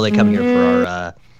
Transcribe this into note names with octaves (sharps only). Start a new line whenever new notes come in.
G#3
B3